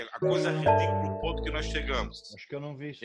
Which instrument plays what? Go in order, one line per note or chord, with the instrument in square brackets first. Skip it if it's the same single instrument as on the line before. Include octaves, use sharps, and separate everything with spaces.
[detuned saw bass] D#3 [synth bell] F#4 C#5 D5
[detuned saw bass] G2 [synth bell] A4 A#4 E5 [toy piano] D5 A5
[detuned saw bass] A1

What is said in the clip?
A coisa é ridícula, o ponto que nós chegamos. Acho que eu não vi isso.